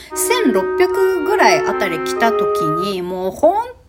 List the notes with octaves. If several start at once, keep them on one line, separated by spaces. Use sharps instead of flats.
D#4 F#4
A#4
F#4
A4
C4
G#4 D#5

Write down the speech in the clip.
1600ぐらいあたり来た時に、もうほん